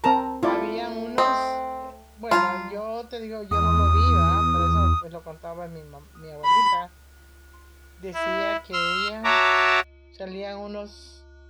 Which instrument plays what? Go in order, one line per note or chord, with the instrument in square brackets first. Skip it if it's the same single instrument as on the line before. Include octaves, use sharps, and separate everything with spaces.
[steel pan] C4 A#4 A#5 [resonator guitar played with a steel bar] A5
[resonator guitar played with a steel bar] A3 [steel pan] E4 F4 D5
[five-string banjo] C4 [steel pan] C5 D#5
[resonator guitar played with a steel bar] G3 G#5 A#5 [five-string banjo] F4
[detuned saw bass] E2 [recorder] D#6
[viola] B5
[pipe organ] E4
C6 E6 F6
F#4 C#5 E5 A5 A#5 D6